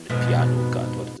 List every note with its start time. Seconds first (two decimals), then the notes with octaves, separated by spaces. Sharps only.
0.09 F2 G#2 B2